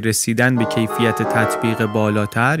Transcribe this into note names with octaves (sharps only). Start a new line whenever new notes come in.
D#3 G#3 D4
F#4 G#4 A4 D#6
E3 G#3 C#4 D#4 G4
D#4 F#4 A4 A#4 E5
A#3 A5 F6
C6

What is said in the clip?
رسیدن به کیفیت تطبیق بالاتر